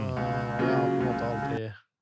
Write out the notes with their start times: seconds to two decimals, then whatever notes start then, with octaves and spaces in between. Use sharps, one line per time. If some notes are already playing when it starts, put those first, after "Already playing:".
0.17 C#2
0.59 C#3 F#3 A#3 F4
1.01 C#2
1.42 C#3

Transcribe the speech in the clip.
Uh, jeg har på en måte aldri